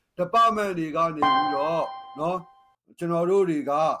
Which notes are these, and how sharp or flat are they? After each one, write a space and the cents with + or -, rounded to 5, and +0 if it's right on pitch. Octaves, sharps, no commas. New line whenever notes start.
G5 +0 C6 +0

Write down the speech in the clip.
department တွေကနေပြီးတော့ နော်ကျွန်တော်တို့တွေက